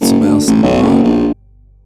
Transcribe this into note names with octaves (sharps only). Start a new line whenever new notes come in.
F#1
D2
A1
B1
F#1
A#1